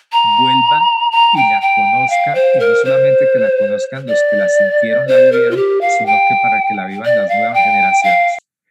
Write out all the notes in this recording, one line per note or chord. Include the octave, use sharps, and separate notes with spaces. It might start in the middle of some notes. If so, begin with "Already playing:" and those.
A#5
A#5
G5
G5
F5
C5
A#4
C5
D5
C5
A#4
F4
G4
F5
G5
D5
F5
G5
F5